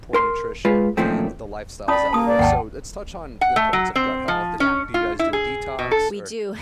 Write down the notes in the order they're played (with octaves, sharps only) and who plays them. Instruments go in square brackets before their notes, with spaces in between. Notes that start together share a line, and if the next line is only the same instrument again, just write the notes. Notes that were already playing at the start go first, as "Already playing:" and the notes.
[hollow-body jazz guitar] A#4 C6
G#3 F4 B4
F#2 A#2 D#3 F3 A3 C4
[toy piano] C#4 A5 D#6 [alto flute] D5 [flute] B5
[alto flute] A#3 [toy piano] A5 D#6
[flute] D5
[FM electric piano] G#1 D#2 [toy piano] F#5 G5 A5
[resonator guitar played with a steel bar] F#5
A3
F#3
C4
F3
C#4
F4
E4
G#4
B2
A4